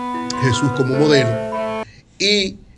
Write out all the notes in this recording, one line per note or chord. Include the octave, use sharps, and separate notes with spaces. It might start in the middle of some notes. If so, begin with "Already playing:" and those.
Already playing: B3
E4
C6
B4
B4
A3 C5
E5
C5
A3 B5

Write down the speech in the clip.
Jesús como modelo, y